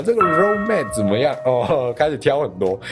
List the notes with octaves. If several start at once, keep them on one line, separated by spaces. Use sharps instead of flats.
D#5 C#6 E6